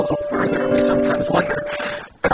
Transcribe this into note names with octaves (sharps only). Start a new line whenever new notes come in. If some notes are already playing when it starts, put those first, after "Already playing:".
Already playing: D5
B3 D4 G4
B4
C5
B3 D4 G4 D5